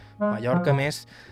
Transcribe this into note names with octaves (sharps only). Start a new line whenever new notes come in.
G#3
F3
C#3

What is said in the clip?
Mallorca més,